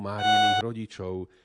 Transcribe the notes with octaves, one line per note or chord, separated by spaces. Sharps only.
F#5